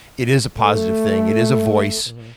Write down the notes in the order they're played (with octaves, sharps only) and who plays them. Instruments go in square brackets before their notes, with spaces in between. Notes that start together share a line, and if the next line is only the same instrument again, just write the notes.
[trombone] A3